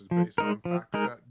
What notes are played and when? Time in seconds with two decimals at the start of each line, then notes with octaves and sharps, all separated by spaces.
0.11 F3
0.38 G#3 D#4 A#4
0.65 F3
0.94 G#3 D#4 A#4